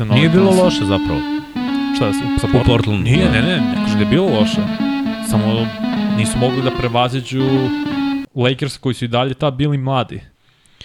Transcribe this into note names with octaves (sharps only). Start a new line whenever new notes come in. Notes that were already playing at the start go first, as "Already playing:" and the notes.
G#3
A3
G#3
A3
D4
B3
C#4
A3
B3
A3
B3
G#3
A3
A3
G#3
A3
C#4
A3
G#3
A3
B3
A3
G#3
G#3
A3
B3
F#4
F4
F4
D4
C#4
D4
D4
C#4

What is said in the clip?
Nije bilo su... loše zapravo. Šta, sa Portland? U Portlandu, Nije, da. ne, ne, ne kažem da je bilo loše. Samo nisu mogli da prevaziđu Lakers koji su i dalje ta bili mladi.